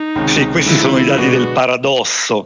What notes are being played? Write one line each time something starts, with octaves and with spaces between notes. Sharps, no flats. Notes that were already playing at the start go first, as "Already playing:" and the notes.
Already playing: D#4
C#2 C3 D#3 G#3 C#4
D3 F3 G#3 E4
B2 G#3 B3 D4 F#4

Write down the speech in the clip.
Sì, questi sono i dati del paradosso